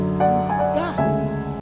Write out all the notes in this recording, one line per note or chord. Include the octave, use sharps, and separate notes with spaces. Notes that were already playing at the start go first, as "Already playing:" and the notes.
Already playing: F#2 D3 F#3
D5 F#5
G#5
D5 F#5
D2 C#3 G#3 E5 G#5